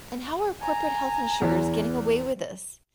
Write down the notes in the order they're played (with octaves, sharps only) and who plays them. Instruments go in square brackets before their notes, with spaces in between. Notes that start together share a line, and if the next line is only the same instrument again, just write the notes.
[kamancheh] G#5 A#5
[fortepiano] E2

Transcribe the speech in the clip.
And how are corporate health insurers getting away with this?